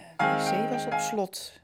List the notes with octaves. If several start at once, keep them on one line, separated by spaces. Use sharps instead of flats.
D#3 G#3 C4 F5 G#5
G5
G5
F5 G#5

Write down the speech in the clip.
de wc was op slot.